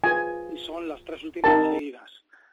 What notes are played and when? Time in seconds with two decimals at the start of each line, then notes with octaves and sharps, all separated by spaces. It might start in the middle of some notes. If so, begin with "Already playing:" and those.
0.04 F4 G#4 B4 G#5
1.44 D#4 G4 A#4 A5